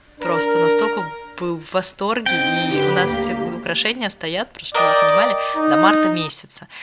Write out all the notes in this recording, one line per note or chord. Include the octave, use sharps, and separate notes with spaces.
D4 A#4
C4 D#4 G5
D3 G4 B4
D2 A#3
A#4 D5 D#5 G5
D#4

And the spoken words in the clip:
просто настолько был в восторге, и у нас эти украшения стоят, просто чтобы вы понимали, до марта месяца.